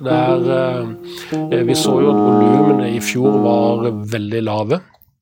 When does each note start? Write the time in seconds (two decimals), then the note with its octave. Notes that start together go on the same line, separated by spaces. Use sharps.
0.10 D#3
0.28 F3
1.32 D#3
1.50 F3
1.68 D#3
1.84 G#2
1.94 F2
2.03 G#2
3.24 G#2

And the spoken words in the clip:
Der, vi så jo at volumene i fjor var veldig lave.